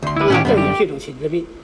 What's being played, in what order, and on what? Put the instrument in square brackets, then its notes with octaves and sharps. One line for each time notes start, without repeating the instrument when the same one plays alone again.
[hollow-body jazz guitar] D2 C6
[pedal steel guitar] E4 B4
[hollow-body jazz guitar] A2 C3 D#3 [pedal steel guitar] C#4 G4
[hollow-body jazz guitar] F#2 D3 G3 [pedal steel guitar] B3
[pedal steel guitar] G4